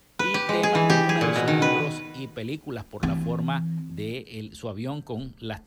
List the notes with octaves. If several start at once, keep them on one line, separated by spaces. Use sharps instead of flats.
B4
G4
G#3
G#4
E3
G4
G#4
A#2
B2
D#3
B4
E3 C4